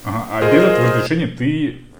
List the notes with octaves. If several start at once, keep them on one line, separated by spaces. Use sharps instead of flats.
F4 G#4 A#4 C5 D#5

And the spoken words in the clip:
Ага, а без этого разрешения ты